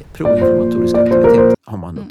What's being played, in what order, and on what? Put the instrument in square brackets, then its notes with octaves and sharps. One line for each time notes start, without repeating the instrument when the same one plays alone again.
[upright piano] A#2 D5
F3 C5
A#2
F3
A#2 D5
F3 C5
A#4
A#2
C5